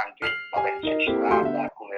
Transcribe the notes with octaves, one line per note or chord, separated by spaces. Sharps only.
F6 C7 F7 F#7
G4 G#5
D#4 A#4 D#5
A#3 C4 E4 G4 A4
A3 F#4 G4 F5 C6 G6
D3 B3 E5